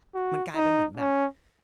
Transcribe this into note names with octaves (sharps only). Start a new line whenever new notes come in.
F#4
D#4
C#4